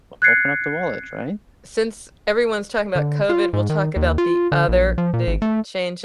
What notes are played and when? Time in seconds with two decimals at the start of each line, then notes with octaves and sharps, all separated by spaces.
0.22 F#6 G#6 A6 C7 C#7
2.96 D3
3.29 F4
3.53 G#2
3.70 D#3
3.96 D#2
4.18 F4
4.52 D3
4.69 A#1
4.98 F3
5.14 A#2
5.27 G#1
5.42 A3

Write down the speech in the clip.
open up the wallet, right? Since everyone's talking about COVID, we'll talk about the other big change